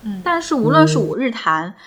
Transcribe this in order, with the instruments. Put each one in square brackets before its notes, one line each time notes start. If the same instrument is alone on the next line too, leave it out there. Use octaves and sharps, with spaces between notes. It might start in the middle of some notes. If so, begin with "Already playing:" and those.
[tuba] D#3